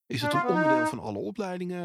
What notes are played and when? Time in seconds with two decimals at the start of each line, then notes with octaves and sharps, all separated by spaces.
0.22 D4
0.33 F4
0.43 B3
0.53 D#4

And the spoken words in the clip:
Is het een onderdeel van alle opleidingen?